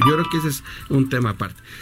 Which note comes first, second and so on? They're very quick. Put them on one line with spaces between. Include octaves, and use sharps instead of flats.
D6 B5 E6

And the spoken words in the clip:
Yo creo que ese es un tema aparte.